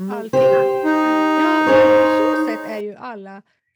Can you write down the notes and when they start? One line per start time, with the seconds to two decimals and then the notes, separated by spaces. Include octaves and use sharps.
0.33 G4 C5
0.85 D#4
1.67 G#4 C5 C#5